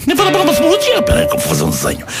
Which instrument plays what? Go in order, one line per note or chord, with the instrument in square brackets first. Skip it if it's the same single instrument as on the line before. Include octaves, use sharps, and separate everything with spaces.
[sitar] D3 F#3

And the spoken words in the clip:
Nem fala para uma cebolinha. Espera aí que eu vou fazer um desenho.